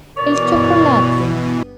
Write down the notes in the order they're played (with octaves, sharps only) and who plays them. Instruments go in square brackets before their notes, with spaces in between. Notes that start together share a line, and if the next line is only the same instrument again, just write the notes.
[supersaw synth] B2 E3 [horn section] A#4 C#5 D5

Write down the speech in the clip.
el chocolate